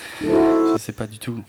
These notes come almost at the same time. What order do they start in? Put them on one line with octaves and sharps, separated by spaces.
D#4 A4 E4 C5 F#4